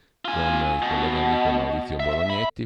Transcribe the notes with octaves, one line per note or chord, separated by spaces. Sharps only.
F4 G#5
B2
E5
B5